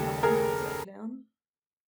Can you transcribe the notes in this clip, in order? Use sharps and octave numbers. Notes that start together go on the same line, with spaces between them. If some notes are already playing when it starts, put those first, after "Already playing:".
Already playing: D#2 C#3 G3 G4 A4
G#4 A#4